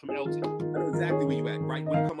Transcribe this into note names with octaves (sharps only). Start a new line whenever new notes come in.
G#4
D#3 F4
G#4
D#3 F4
G#4
D#3 F4 A#4
G#4 C#5
D#3
D#3
D#5
D#3 F5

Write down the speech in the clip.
from Elton. I know exactly where you at, right? When you come